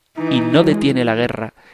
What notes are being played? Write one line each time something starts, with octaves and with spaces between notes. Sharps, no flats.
E3 D#4
F#3
G#3